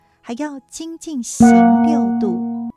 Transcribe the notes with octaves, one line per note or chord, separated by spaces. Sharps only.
A#3 F#5